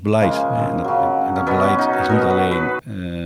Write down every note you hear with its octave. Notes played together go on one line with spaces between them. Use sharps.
C#3 F3 G#3 A#3
C#3 F#3
C#4
B2 F#3 B3
C#4
D#4
F#4
B2 F#3 A#4
B4
B4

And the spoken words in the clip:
beleid. Ja. En, dat, en, en dat beleid is niet alleen eh,